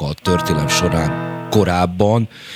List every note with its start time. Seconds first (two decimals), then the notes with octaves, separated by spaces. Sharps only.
0.26 B2 E3 D#4
0.69 D#4 A4 A#5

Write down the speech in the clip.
a történelem során korábban